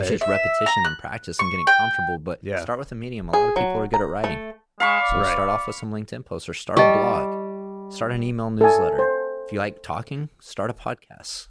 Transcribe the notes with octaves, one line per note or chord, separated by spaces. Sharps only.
E5
A#5
F#6
C#6
G5
G#4
F#3
A#5
A3
G#3 F5 B5 C#6
D5
G3 D#5 A5 C#6
A4 G#5
C5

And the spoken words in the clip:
It's just repetition and practice and getting comfortable. But Yeah. start with a medium. A lot of people are good at writing, so Right. start off with some LinkedIn posts or start a blog, start an email newsletter. If you like talking, start a podcast.